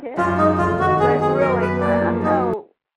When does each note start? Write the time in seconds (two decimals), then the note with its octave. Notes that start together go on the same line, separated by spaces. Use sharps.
0.17 F#2 F4
0.38 G#3 D#4
0.58 F1 F4
0.80 D#3 F#4
0.99 B3 G#4
1.20 F#3 G#4
1.40 F#2 A#4
1.61 B3 B4
1.81 A#3 D5
2.02 F3
2.23 F#3 D#4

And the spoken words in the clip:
could. But really, I, I know